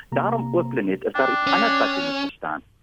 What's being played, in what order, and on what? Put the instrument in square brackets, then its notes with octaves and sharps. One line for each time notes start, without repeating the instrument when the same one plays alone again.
[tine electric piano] C3 A#3 A#5
[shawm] D4 [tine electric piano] G5
[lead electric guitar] C#4